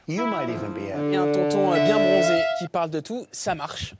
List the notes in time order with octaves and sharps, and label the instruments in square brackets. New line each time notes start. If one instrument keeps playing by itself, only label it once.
[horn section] E4
G#2 F3 E4
D3
[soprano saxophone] E5
[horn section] F5